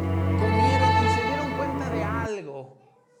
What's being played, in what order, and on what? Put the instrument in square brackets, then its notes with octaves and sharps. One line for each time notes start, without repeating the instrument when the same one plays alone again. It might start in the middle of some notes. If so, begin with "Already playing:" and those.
Already playing: [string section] F#2 C#3 E3
A4
F2 C#3 E3